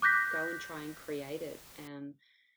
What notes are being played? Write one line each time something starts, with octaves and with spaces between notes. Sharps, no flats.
D6 F#6 G6 A#6 B6